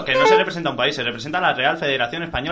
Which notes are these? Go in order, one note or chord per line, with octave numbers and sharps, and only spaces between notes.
C5
A4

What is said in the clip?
no se representa un país, se representa la Real Federación Española.